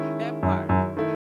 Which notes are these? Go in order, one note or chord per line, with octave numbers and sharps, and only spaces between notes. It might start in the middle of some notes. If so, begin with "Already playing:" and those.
Already playing: D#3 G#3 C#4 E4
F#2
F#2
D#3 A3 E4